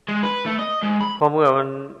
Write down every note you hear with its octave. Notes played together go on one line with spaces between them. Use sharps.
G#3
B4
A3
D#5
G#2
B5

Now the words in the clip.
พอเมื่อมัน